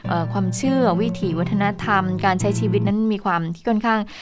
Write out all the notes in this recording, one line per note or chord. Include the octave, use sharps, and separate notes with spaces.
A#2 G3 D5
A2 F3 A3 C#5
E2 C3 F3 G4
G#2 D#3 F#4
A#2 F3 A3 E4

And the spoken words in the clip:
ความเชื่อวิถีวัฒนธรรม การใช้ชีวิตนั้นมีความที่ค่อนข้าง